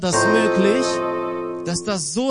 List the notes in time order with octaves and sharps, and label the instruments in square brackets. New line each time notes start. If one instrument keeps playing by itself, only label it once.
[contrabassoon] F2 [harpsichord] A2 [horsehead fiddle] A4 D#5 [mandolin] C5 A#5